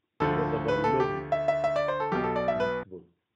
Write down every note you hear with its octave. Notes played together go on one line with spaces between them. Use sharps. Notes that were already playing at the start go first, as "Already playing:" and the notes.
D2 D3 F3 A4
B4
A4
G4
E5
E5
E5
D5
C5
A4
B1 B2 G4
A4
D5
E5
B4